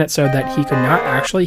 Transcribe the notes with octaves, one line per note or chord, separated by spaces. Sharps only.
D#5 G5
C4
G#4 B4 C5 D5 D#5
A#3 G#4 A#4 B4 F5 F#5
C5 C#5 F5